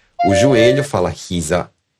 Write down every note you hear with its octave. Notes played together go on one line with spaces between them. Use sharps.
F5
D5
D5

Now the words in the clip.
o joelho fala hiza.